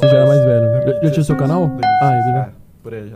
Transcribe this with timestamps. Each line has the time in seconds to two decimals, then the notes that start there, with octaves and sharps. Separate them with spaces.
0.03 D5
1.30 C4
1.83 F#5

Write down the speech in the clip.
Você já era mais velho, né? Já- tinha 2016, seu canal? 2016, Ah, entendeu? É, por aí.